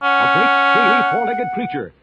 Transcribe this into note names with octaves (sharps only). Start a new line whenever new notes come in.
C#4 F#5